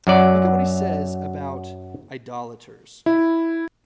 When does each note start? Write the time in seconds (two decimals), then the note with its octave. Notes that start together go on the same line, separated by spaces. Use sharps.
0.07 F#2 F#3 D5
3.06 E4